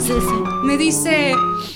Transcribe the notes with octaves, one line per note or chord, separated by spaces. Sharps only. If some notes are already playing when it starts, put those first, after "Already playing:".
Already playing: B2 E3
D6
F#3
C#6
F#3
D6
G#3
D3
F3
G#3 D#6